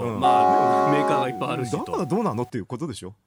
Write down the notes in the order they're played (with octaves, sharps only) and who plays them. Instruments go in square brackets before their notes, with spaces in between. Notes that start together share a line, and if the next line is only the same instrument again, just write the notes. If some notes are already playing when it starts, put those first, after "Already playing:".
[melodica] G#3 C#4 F#4 [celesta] F#5